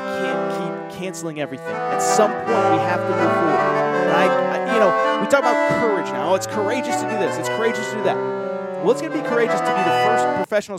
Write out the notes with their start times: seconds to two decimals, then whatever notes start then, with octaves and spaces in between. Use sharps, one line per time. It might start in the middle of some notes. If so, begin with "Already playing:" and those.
Already playing: G3 C4 C5
0.23 E3
0.60 E3
0.98 E3
1.34 E3
1.66 B4
1.71 A3 B3 A4
1.90 G3 G4
2.08 G3 G4
2.22 E4
2.27 F#4
2.45 A2 G3 G4
2.82 G3
3.11 A4
3.19 A3 B3 B4
3.46 F#4
3.56 D3 G3 G4
3.74 A3 A4
3.92 F#3 C5
4.07 D5
4.19 C4 C5
4.30 F#3
4.66 A3 C4 C5
4.97 C5
5.04 D4 D5
5.41 D4 E4 E5
5.78 G3
6.15 A2
6.52 D4
6.88 B2 F#4 F#5
7.07 A4 A5
7.25 B2 C5 C6
7.44 B4 B5
7.63 C3
7.99 G3
8.37 F#3
8.74 D3
9.10 E3 C4 C5
9.24 C5
9.29 D4 D5
9.47 B3 E4 E5
9.66 B4 B5
9.76 A5
9.84 B2 B4 B5
10.22 D4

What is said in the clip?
can't keep canceling everything. At some point, we have to move forward. And I, I, you know, we talk about courage now. Oh, it's courageous to do this. It's courageous to do that. Well, it's going to be courageous to be the first professional